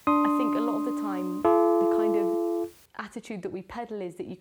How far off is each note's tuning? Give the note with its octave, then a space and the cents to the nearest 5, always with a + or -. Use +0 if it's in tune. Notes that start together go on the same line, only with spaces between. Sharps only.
D4 +0 C6 +0 D#6 +5
F4 -40 A4 -35 D6 +0